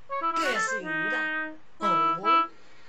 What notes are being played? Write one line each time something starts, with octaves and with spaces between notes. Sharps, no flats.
C#5
E4
E4
F#4
A4
C5
D#4
E4
E4